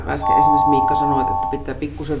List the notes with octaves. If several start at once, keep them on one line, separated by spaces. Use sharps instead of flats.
D#5 G5 A5 C#6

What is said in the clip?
äsken esimerkiksi Miikka sanoi, että pitää pikkusen